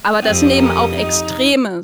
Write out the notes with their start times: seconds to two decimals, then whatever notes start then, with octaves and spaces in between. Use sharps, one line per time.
0.24 F2 C4 G4 D#6
0.58 A4 A#4
0.97 D#4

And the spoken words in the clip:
Aber das sind eben auch Extreme.